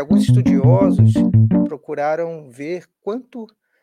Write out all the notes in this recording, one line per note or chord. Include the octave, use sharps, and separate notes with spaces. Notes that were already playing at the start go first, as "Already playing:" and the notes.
G#3 C4
B2
F#3 A#3 C#4
B2
F#3 A#3 C#4
A2
F#3 A#3 D4
A2
F#3 A#3 D4